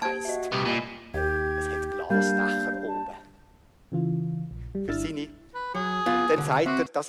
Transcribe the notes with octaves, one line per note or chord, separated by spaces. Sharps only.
A#3 G4 C5 A5 G#6
F#4 D#5 E5
C2 B3 G4
A#2 D#5 G#5 B5
D#2 G4 G#6
G3 A#3 D4 F5 G6
A5
C#3 E3 F4
A#1
G3
G1 D4 E4 E6 F6 A6
B4
F#3 G#4
B3 F4
C2 D3
C4 F#4 E5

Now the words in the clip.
heißt. Es hat Glasdächer oben. Für seine und dann sagt er, das